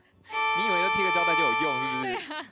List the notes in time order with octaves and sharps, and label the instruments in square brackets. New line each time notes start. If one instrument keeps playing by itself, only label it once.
[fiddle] A4 D6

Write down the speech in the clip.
你以为贴个胶带就有用是不是？对啊。